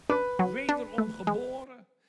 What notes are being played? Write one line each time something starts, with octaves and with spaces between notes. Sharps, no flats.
D4 B4
F#3
D4
A3
G#3